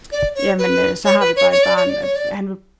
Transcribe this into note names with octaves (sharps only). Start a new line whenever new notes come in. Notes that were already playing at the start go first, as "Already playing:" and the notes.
D5
C#5
B4
C#5
B4
C#5
C#5
D5
C#5
D5
C#5
D5